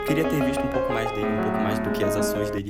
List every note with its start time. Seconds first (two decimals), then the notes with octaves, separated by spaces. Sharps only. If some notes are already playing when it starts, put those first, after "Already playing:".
Already playing: G#4
0.08 C#4
0.24 C#4
0.41 C#4
0.57 C#4
0.74 C5
0.90 G#4
1.06 G#4
1.22 A2
1.38 F#3
1.54 A2
1.70 A2
1.86 G#3
2.03 D#4
2.18 G#3
2.35 C5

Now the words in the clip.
Queria ter visto um pouco mais dele, um pouco mais do que as ações dele